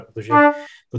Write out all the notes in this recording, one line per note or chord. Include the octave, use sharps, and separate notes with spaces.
D4